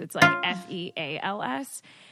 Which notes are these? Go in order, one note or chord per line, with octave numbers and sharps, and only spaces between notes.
F4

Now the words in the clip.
It's like F E A L S.